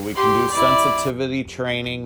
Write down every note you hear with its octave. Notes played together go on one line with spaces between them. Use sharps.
G4 C6
E4 D5